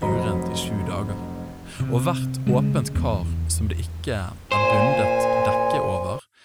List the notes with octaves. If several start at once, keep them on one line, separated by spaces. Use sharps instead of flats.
F1 F#3 C5 D#5 A#5 B5
C3
C#3 G#3
E2
A#2 C5 G#5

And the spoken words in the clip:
urent i sju dager. Og hvert åpent kar som det ikke er bundet dekke over,